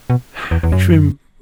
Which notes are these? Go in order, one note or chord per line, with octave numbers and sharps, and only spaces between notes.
B2
E2
E2
F#2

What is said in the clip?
Ich will ein